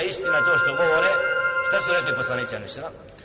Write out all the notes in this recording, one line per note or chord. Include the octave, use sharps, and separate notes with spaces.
C5 F6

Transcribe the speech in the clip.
istina to što govore šta su rekli poslanici alaihim sallam